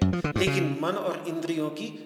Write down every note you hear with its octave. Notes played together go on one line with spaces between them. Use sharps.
F#2
F3
D3
G2
C#3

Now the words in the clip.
लेकिन मन और इंद्रियों की